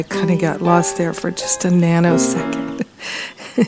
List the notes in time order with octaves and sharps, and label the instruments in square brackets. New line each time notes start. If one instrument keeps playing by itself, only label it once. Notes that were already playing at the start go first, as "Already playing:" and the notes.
[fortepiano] G3
G4 C#5 G5 A5
C5 G#5
C3 A#3 C4
E3 A#3 C#4